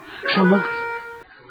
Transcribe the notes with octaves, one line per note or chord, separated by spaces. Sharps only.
C#5
G#4
B4
A#4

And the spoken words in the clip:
समग्र।